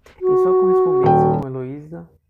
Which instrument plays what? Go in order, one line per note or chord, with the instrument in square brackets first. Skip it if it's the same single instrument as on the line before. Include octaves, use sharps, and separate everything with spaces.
[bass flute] F#4
[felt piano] D#1 G5